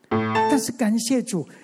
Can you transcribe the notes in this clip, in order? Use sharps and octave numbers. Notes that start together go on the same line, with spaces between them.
A2
A3 A5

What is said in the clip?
但是感谢主，